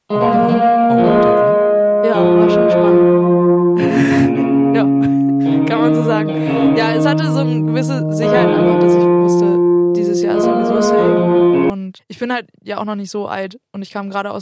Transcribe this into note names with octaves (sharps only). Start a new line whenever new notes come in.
G#3
A#3
A#3
F3
G#3
F3
G#3
F3
C#3
C#3
A#2
C#3
D#3
D#3
D#3
C#3
D#3
G#3
F3
D#3
F3
G#3
A#3
G#3
F3
F3
F3
C#3